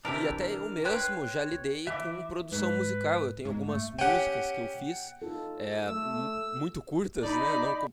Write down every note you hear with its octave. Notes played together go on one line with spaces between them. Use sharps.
C3 E3 D4 G4 A#4
B4 C#5 G5 C6 F#6
E3 E5 D6
G#2 B4
G#2
A3
C#4 G4 F#5 G5
D#4 F4 A4
A3 E6
D#4 D5 B5